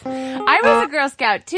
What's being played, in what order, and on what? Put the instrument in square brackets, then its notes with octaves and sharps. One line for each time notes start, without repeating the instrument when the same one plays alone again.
[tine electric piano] C4
G#4
[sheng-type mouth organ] A#3 [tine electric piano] G#5 D#6 E6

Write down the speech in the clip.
I was a Girl Scout too.